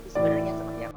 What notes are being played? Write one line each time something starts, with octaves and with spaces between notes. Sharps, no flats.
A2 E3 D5